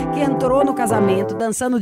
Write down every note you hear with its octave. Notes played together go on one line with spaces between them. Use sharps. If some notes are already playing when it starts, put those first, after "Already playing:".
Already playing: D3 E3 C4 G4
D3
C4 G4
A2 C3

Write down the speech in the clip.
que entrou no casamento dançando